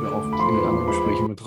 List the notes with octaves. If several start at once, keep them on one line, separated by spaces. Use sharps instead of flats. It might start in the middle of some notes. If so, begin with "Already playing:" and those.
Already playing: D3 D6
A3
D2
B5
F3 C6
E2
F3
G#3 B5
G#3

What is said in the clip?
wir auch in den anderen Gesprächen mit